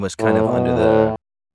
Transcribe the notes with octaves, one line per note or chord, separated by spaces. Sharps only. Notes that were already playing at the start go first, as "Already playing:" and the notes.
A2
B2
A2